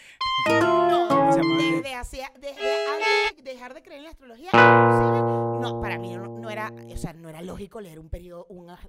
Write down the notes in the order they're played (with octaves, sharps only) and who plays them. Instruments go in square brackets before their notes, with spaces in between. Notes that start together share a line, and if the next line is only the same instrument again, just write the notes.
[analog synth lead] C6
[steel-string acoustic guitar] A2 A#4 [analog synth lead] D#5
[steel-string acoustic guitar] D2 F#4 E5 [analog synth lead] F4
[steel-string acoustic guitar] D3 E3 [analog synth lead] C#4
[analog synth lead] C6
[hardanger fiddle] G#4 E5
G#4 A4
[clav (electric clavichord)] A#2 B4